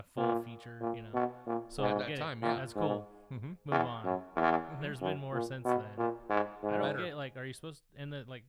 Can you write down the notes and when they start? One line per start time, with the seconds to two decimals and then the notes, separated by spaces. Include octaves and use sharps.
0.17 A#2
0.81 A#2
1.14 B2
1.46 A#2
1.78 G#2
2.42 A#2
2.75 G#2
3.71 E2
4.04 F#2
4.36 E2
5.01 F#2
5.32 A#2
5.65 B2
5.97 A#2
6.29 G#2
6.63 G#2